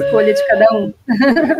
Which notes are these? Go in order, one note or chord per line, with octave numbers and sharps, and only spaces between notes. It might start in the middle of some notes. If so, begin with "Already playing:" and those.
Already playing: C#5